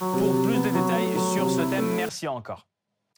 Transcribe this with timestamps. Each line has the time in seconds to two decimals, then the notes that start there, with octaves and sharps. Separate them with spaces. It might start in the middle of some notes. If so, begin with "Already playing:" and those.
Already playing: F#3
0.13 C3
0.33 C3
0.54 B3
0.75 F#3
0.96 A3
1.16 F#3
1.37 C3
1.58 E4
1.78 A3